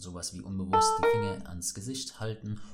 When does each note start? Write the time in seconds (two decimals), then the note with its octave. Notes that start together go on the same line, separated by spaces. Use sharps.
0.73 A4
1.03 A#4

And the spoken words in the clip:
Sowas wie unbewusst die Finger ans Gesicht halten